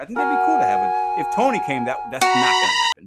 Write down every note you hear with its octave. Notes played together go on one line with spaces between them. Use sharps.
F#4 A#4 G#5
F#4 A#5 B5